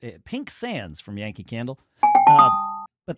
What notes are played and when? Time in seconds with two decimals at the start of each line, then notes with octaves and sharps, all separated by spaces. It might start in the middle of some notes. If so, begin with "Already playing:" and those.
2.03 G#5
2.15 G5
2.27 A5
2.39 D#6